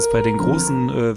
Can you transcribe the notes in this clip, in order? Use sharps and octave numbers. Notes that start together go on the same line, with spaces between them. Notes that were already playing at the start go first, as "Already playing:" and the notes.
Already playing: A#4
F2 D3 F3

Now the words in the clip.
es bei den großen äh,